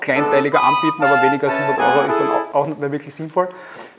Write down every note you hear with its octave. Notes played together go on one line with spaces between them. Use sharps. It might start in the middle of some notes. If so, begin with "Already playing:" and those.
G#3 B3 D4 A4
B5 D#6
F5 A5
C#4 B4 E5 A5
A3 A#3 C4 G#4 F#5 G#5
E4 G#4 A4